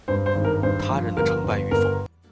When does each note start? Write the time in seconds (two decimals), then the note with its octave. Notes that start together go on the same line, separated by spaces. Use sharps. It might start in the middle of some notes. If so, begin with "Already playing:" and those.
0.08 G2 C5
0.26 C5
0.35 G#1
0.45 A#4
0.63 G2 C5
0.90 F3
1.17 G1 A#4
1.44 G1
1.71 G1 A#4